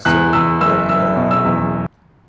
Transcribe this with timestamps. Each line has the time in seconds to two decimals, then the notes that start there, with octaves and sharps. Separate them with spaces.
0.05 E2 F#6
0.33 E2 E6
0.61 F#1 E6
0.89 F#1 E6
1.16 B2
1.31 E6
1.45 E2